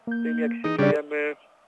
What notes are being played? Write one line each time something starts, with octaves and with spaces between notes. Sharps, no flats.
A#3 G6
E3 D#4 G#4
C#3 G3 D4 G#4 D5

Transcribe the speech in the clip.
w tym, jak się czujemy